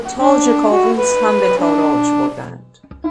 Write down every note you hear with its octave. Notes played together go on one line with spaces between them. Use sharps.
D4
F#4
B4
D4